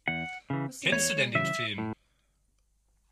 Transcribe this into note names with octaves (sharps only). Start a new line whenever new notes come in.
E2 F#5
C#3 E3
E2 C#5
C#3 E3 E5
A2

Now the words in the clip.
Muss ich Kennst du denn den. Film?